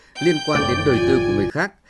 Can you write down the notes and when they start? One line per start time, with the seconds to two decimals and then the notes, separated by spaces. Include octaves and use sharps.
0.15 G5 G6
0.55 F#1 A3 D5
0.93 G#1 F2 C3 F4 G#5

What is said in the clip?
liên quan đến đời tư của người khác,